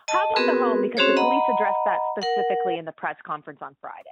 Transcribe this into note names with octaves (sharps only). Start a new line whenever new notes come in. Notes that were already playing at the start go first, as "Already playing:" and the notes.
D#5 A5
B3 C4 F#4 G#4 A#4 B4
C4 C#4 F#4 G#4 C5 C#5
D#5 F#5 A#5 B5
A#4 F#5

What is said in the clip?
How about the home? Because the police addressed that specifically in the press conference on Friday.